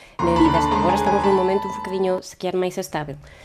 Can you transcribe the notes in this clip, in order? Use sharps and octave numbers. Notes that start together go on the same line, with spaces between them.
D#2 A#5 C6
A5 B5
D3
A5 B5
G#3 A#5 C6
G#5 A#5
G#3
G#5 A#5
A5 B5